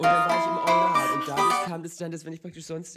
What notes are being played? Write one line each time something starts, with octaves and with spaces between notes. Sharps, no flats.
F4 A#4 D#5 F5
E4 A5 C6
E4 B4 C5 D6
D#4 D6
G4 B5 D6 D#6
D5 F#5